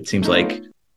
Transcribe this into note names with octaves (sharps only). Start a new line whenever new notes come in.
A3 B3 D#4 F4 C#5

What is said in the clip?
It seems like